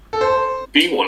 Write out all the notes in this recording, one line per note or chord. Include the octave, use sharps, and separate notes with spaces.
A4
C5